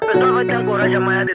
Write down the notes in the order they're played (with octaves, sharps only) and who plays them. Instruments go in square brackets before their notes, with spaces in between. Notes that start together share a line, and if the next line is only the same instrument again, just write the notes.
[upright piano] A4
B2 F#3 F#4
B2 F#3
B2 F#3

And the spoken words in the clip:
pessoa vai ter coragem amanhã de